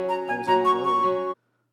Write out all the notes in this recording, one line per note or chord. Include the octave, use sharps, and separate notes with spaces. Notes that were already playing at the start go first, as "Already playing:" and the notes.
Already playing: F#3 C#4 F#4
A#5
G#5
F#3 C#4 F#4 A#5
C#6
C#6
F#3 C#4 F#4